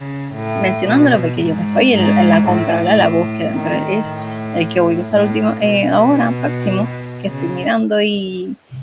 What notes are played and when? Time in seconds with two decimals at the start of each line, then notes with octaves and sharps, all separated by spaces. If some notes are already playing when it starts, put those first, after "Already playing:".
Already playing: C#3
0.35 A2
0.88 B2
1.41 G#2
1.94 G#2
2.48 A2
3.54 D#3
4.07 A2
5.14 A2
5.66 B2
7.26 C#3